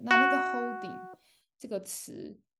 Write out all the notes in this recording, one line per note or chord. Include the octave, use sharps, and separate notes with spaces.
F#4